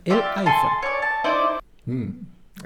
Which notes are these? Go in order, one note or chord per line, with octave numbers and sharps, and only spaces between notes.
F4 G4 D5 E5
A4 G#5 C6
C#5 D5
A5
D#4 E4 C5 D5